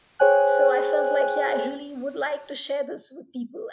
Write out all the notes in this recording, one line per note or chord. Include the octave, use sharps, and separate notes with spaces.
G#4 C5 C#5 G5 G#5 F#6